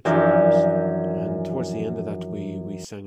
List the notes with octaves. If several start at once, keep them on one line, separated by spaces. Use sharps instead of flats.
F#2 E3 F3 D4 A#4 G6